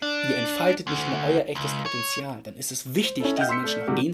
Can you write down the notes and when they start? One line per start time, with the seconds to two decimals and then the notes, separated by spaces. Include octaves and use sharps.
0.02 D4
0.87 D2
1.55 C#2
1.86 C#5
3.04 C5
3.20 C#4 E4 A4
3.37 D#5 E5 F#5 G5 F6 G6
3.49 C6 E6 B6 C#7
3.64 A3 D5
3.87 C3 D#3 G3 G#3 F#4 G4